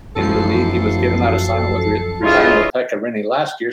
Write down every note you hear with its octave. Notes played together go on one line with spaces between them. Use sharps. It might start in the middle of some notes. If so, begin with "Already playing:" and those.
A1 F#2 F3 A4 C7
G2 G#3 E4 F4 C#5 D#5 E5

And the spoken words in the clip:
in the league. He was given that assignment with re- retirement of Pekka Rinne last year.